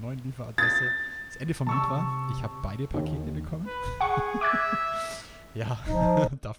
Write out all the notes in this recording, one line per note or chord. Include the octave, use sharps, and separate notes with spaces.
A6
C3 A5 C#6 E6
D#2
B4
G#4 F#5 C#6
E5 D6 F#6 G#6
F3 D#4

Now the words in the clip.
neuen Lieferadresse. Das Ende vom Lied war, ich habe beide Pakete bekommen. ja, darf